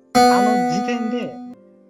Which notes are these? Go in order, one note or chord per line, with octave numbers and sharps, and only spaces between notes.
B3